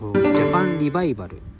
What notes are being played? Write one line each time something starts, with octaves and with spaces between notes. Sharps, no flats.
G3
D4
D3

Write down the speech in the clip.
ジャパンリバイバル